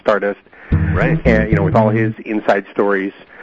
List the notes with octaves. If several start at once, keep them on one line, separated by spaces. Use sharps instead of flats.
E2 G2 D#3
D#3 E3
C2 F3 A#3
F#2 D#3 E3
A#2 A3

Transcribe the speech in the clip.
Stardust. Right. And, you know, with all his inside stories.